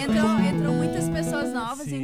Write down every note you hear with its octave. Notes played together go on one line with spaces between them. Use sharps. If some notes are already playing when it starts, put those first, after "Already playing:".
A3
A4
F#3
E3
B3
E4
E3
E4
B3
B3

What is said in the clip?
Entrou, Tranquilo, entrou muitas pessoas novas, Sim.